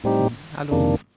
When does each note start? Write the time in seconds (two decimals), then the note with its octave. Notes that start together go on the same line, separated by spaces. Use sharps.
0.04 A2 G3 C4 D#4 G4
0.71 F2 C3 D#3 A#3 D4